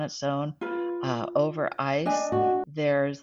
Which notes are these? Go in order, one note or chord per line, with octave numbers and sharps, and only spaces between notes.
F4 B4
D4 D#5 G#5
F#4